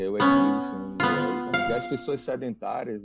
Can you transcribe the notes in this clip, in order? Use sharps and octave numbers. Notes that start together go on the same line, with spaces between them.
B3 C#4
B3 F4
F5